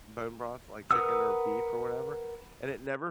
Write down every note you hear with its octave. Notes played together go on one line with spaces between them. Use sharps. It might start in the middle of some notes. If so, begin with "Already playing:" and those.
A#4 B4 F#5 D#6 E6